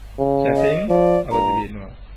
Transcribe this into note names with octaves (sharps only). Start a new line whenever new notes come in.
C#3
D#5
F3 D5
G2 A#5